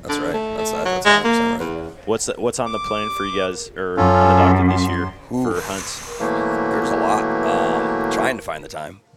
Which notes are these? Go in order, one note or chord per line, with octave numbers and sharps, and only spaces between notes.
D3
A3
A3
F#3
G#3
A#3
E2
D6
F#2 C#4 F4 A4
C6
B2 E3 F#3 A3 A#3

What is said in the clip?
That's right. That's that. That's 100 percent right. What's the, what's on the plan for you guys or on the docket this year for hunts? There's a lot. Um, trying to find the time,